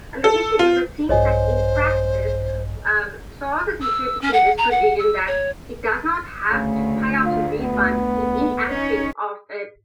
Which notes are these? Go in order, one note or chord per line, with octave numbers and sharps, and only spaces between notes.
A4
F4
A#1 G2 C5 C#5 D#5 G#5
E6
C#4
F#5
A#5
F#5
E6
C#5
D2 C#3
F4
B3
C#4 D#4 C#5